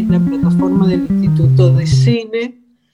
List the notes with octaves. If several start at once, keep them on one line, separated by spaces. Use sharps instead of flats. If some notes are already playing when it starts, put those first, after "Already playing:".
Already playing: A3
F3
C#4
F3
C#4
F3
C#4
G3
D#3
C3
C3
D#3
C3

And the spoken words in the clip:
es la plataforma del Instituto de Cine